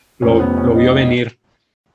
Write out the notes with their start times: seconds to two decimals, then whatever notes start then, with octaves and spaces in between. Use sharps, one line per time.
0.22 F1 F2 F3 C#4
0.40 B3
0.57 C#4
0.75 D#4
0.92 D#4